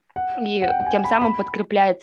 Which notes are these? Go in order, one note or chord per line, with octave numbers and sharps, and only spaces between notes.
F#5
F#5
G5
G5
G#5
B5
B5